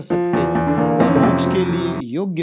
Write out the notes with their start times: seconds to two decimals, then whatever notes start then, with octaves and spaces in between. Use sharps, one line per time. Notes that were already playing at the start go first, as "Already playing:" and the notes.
0.10 F3
0.33 E2
0.55 E2
0.66 D3 D4
0.78 E2 A#3
0.89 A#3
1.00 F2 C4
1.08 C#4
1.15 C3 C4
1.23 F2
1.46 F#3
1.68 F#3